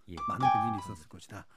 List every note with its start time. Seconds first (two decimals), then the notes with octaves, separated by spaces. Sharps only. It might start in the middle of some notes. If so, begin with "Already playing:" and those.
0.17 D6
0.40 G5 G#5 D6
0.78 B5